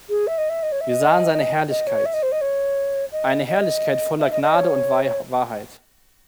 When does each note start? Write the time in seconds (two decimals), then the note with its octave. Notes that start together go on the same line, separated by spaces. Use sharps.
0.09 G#4
0.27 E5
0.38 D#5
0.50 E5
0.63 D#5
0.72 C#5
0.81 E5
0.89 D#5
1.70 D#5
1.87 C#5
2.05 E5
2.14 D#5
2.23 C5
2.32 D#5
2.41 C#5
3.12 D#5
3.47 D#5
4.19 E5
4.32 D#5
4.43 D#5
4.55 C#5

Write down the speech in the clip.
Wir sahen seine Herrlichkeit, eine Herrlichkeit voller Gnade und Wahrheit,